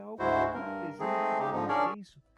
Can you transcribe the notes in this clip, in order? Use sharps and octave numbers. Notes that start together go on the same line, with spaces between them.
D2 G#2 G#3 E4 F#4 C5
G2 A#4
G#3 A3 C4 D#4 G#4
C#3 D#4 G4
G#2 D3 F3 D#4
C#4 D4 G#4 A#4 C#5 D5